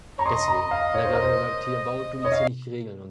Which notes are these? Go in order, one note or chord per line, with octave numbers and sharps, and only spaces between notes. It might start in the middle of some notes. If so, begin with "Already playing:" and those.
C#5 A#5
D#5 C6
A#5
F5
C#5
C5
A#4
C5
C#5 D#5
D#5 F5